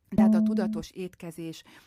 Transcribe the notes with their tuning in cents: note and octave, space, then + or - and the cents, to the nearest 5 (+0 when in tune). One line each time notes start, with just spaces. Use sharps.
A3 -30